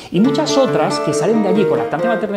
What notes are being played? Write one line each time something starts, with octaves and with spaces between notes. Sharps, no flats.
A#4
D3 A4
A3 D4 A4
D3
A3 D4
D#3
A#3 D#4
A4
D#3 A#4
A#3 D#4
F3 C5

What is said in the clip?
Y muchas otras que salen de allí con lactancia materna